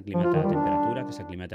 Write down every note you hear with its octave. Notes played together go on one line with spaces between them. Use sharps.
F3
F4
D#3
G3
D4